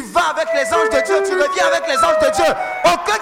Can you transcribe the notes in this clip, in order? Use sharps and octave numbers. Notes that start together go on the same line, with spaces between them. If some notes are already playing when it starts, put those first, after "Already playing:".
E5
A4
E5
G4
F#4
C#6
C#5
E5
E6
D#5
G5
F#5